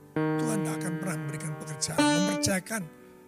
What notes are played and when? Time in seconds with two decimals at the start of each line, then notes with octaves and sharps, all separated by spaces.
0.16 D#3
1.98 D4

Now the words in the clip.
Tuhan tidak akan pernah memberikan pekerjaan, mempercayakan